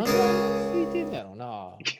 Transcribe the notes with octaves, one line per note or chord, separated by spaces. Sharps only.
C#2 C#3 G#4 A#4 A5 D#6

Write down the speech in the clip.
なんであんな空いてんのやろな、